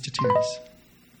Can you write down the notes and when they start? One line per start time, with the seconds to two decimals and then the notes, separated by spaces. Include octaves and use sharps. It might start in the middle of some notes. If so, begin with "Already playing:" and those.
0.19 C6
0.24 B4
0.30 B5
0.36 D#5